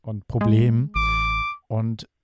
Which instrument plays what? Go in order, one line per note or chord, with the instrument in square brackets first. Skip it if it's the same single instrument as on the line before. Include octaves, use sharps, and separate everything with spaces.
[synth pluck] G#3
[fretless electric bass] A1 [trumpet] D6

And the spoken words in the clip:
und Problemen. Und